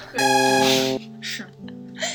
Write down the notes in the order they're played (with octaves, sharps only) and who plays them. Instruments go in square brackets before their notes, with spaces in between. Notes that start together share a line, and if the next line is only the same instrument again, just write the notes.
[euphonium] C3 [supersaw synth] G#5